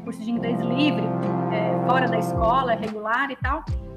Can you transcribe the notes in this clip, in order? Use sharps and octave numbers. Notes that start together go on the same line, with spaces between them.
C2 F3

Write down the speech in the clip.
Curso de inglês livre, é, fora da escola, regular e tal